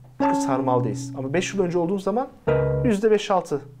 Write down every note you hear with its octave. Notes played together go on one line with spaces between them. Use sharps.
C#4 C#5 A5
C#2 C#3 A#4 B4 D#5 E5